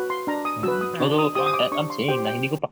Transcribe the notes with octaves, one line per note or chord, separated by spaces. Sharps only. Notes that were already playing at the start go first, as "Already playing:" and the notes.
Already playing: F#4 B4
C6
D4 A#5
D#6
F#4 B4 E6
D#6
D4
D#6
G4 C5 D#6
D#6
D6
D4 C#6
C6
G4 C5 G5
G5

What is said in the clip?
Mhm. pa? Although, I- I'm saying na hindi ko pa